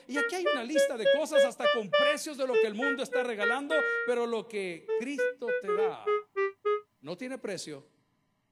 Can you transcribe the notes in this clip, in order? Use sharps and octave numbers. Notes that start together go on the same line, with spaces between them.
A#4
D5
C#5
C#5
C#5
D5
D5
A4
A#4
B4
A#4
A#4
A4
B4
B4
G#4
A4
G#4
G4
G#4